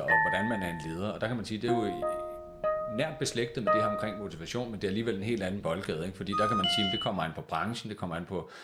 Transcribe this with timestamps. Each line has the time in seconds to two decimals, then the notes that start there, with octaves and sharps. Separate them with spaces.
0.08 A5 A6 A#6
1.68 F4
2.02 D#5
2.64 D#5
3.67 D#5
6.32 D#6
6.64 F5 F#7